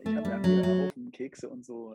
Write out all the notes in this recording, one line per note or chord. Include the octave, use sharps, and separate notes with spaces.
A3
G3
F#3
F#3